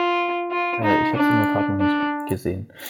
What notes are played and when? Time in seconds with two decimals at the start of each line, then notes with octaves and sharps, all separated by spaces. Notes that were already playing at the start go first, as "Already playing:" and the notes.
Already playing: F4
0.51 F4
0.83 D#4
1.15 D4
1.80 D4